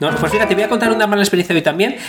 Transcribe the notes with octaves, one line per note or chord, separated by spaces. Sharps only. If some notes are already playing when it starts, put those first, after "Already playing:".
D2 A#3 F#6
C5 B5 C#7 E7
E4 G4 D#5 D7
D#5
F4 G4 A#4 E5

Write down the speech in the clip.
pues fíjate, voy a contar una mala experiencia hoy también.